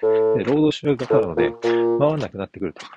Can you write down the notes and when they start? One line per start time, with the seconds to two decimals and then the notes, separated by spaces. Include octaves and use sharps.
0.03 A2
1.10 A2
1.37 A#2
1.64 A#2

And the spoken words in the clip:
で、労働集型なので、回らなくなってくる